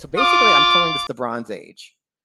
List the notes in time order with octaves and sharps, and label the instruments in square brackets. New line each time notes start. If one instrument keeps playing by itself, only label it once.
[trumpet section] F4 D6